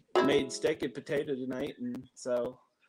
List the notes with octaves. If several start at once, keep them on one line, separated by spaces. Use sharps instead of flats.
F#3 G#3 E4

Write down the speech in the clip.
made steak and potato tonight, and so